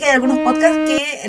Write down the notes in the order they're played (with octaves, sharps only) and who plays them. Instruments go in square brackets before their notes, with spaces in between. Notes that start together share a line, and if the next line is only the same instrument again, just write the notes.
[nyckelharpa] D#4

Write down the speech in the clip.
que hay algunos podcasts que